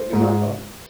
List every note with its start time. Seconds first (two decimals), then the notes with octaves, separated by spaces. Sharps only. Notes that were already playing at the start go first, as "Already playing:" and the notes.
Already playing: C5
0.13 G#2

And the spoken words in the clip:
одинаково».